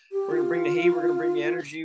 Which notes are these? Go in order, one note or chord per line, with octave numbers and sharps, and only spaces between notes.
G4
F4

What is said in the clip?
we're gonna bring the heat. We're gonna bring the energy.